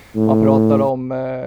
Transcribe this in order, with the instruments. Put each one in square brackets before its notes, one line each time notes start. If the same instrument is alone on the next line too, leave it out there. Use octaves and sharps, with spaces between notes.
[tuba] A2